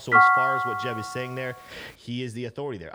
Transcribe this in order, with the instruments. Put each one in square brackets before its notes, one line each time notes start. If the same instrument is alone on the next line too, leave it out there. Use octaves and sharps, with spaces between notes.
[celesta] F#5 C#6 D6 F6 B6